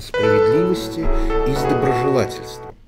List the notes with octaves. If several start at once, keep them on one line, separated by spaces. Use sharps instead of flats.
B4
A2 A4
F#3 A3 E4 G#4
A2
F#3 A3 E4 G#4
B2 A4
A3 D#4 F#4 B4
G#4
B2 F#4